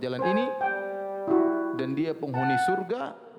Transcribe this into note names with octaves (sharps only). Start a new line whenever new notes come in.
C5 G#5
G3 G5
E4 F#4
F#5 A5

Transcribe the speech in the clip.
jalan ini dan dia penghuni surga